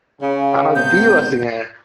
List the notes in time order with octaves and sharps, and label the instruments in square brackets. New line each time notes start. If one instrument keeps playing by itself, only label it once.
[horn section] C#3
[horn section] G#2 C3 B3 [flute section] G6